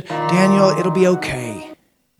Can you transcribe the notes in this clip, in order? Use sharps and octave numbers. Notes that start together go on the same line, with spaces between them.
A#2 D#3
F#3
D#3
D#4
F#4
D#4
D#4